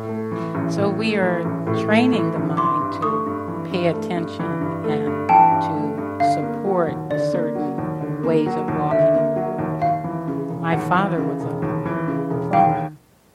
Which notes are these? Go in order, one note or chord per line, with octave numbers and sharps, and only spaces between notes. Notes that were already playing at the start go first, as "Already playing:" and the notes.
Already playing: A2
A3
E3
A1
A2
A3
E3
A1
A2
A3
E3
A1
E3 C6 D6
G2
A3 C#6 D#6
G2
E3
G2
A3
G2
E3
G2
A3
G2
E3 G5 A5
G2
A3
G2
D3 F5
A#3
F#3
D#2
D3 D5
A#3
F#3
D#2
D3
A#3
F#3
D#2
D3 E5
A#3
F#3
D#2
D#2 F5
E3
C#3
E1
D#2 F#5
E3
C#3
E1
D#2
E3
C#3
E1
D#2 F5 G5